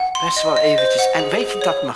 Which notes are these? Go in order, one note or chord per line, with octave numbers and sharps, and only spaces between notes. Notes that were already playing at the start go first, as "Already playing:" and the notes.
Already playing: F#5
C6
D#5
D#5
C5
F#5
G#4
G#4
C#5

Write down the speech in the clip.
best wel eventjes... En weet je dat mijn